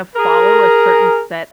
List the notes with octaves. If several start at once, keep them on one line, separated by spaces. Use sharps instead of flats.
G#4 A#4